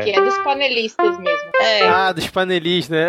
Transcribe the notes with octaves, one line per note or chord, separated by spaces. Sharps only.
G4
F4
D5
C5
A4